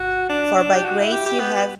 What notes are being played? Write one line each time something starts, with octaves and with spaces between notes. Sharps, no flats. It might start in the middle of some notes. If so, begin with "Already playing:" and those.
Already playing: F#4
D4
D4
G4
F#4
E4
G4
G4
B3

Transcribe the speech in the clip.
For by grace you have